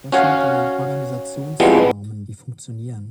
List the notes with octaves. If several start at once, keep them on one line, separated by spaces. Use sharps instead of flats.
C#4 F#4 C#5 F5
E3 F3 G3 G#3 B3 C4